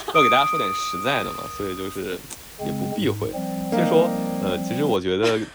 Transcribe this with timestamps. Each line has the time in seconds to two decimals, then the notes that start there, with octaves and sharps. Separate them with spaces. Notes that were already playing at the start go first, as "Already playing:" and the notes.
0.15 D#6 D7
2.61 C#3 G#3 C4
2.97 G#2
3.34 F3 G3 C4
3.72 A#3 D#4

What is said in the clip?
要给大家说点实在的嘛，所以就是也不避讳。所以说，呃，其实我觉得